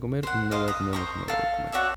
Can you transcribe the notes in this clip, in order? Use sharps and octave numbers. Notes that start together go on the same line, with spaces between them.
C5 F#5
C5 D#5 F5
A#5 D#6
C5 A#5 C#6
A4 F5
F#4 C#5 D5 E5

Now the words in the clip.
comer y no voy a comer lo que no debo comer.